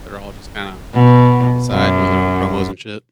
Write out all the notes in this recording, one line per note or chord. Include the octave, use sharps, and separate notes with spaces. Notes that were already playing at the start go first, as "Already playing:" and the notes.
B2
F#2